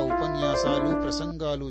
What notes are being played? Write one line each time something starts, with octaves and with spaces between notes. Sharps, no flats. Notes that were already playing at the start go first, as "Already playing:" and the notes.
Already playing: E4
F4
D5
C5
D4
E4
D4